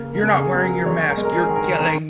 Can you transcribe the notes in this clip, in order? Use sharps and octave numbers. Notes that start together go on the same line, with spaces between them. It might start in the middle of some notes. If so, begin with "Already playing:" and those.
Already playing: C#3 A#3 A#4
A#4
C#3
A#4
G#4
F#3
A#4
G#3 C#5
A#4
G#3
A#4
G#4
D#3
A#4
D#3 A#5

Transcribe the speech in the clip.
You're not wearing your mask. You're killing